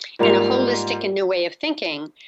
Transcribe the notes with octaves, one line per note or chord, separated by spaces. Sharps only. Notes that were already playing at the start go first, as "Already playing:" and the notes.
G#2 G3 A#3 F4 A#4 F7